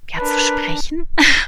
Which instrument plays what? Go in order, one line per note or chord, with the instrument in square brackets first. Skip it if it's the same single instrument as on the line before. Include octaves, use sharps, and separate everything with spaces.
[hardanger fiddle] D4 A#4 [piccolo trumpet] B4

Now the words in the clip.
ja, zu sprechen,